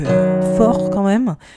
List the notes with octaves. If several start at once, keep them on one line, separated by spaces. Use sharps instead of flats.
F#2 D#3 F#3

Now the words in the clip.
euh, fort quand même.